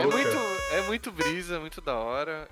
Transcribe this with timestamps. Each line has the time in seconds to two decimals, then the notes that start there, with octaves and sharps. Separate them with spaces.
0.11 C#5
1.21 B4